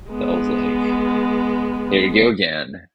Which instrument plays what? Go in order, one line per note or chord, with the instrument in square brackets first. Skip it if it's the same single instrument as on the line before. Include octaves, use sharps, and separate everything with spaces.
[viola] G#3 B3